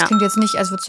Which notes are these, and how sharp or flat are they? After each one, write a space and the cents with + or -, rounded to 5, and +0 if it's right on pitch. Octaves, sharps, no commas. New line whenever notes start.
E6 +15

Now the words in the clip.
Ja. klingt jetzt nicht, als würdest